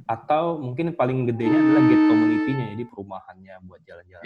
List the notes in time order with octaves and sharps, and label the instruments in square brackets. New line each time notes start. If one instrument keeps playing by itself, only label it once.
[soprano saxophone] D#4 [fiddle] A4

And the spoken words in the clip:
atau mungkin paling gedenya adalah gate community-nya, jadi perumahannya buat jalan-jalan.